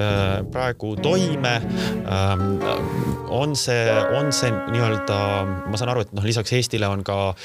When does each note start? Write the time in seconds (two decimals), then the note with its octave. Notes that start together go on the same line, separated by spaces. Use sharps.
0.10 F#1 B1 E2
0.97 G#2 C#3 F#3 A#3
1.62 B1 A2 C3 F#3 A3
2.26 E6
2.40 C#4 G4
2.60 D3 A#3 F4 C#5 C#6
2.82 A#1 E2 B2 A#5
3.86 C#4 B4 C#5 D#5